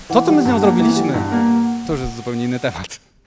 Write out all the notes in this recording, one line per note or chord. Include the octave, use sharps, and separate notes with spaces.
E3 F#5
G3
G2
A#3
E3
G3
G2
A#3